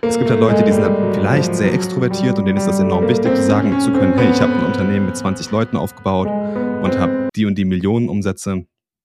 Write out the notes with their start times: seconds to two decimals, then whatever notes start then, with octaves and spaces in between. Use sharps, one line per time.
0.03 A#3
0.25 A3
0.49 G#3
0.72 G3
1.03 F#3
1.33 F3
1.64 F#3
2.10 G3
2.57 G3
2.79 A3
3.02 A#3
3.25 C4
3.49 C#4
3.72 C#4
3.94 C4
4.18 B3
4.41 B3
6.25 G#3
6.56 B3
6.86 C4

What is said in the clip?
es gibt halt Leute, die sind halt vielleicht sehr extrovertiert und denen ist das enorm wichtig zu sagen zu können, hey, ich habe ein Unternehmen mit 20 Leuten aufgebaut und habe die und die Millionen Umsätze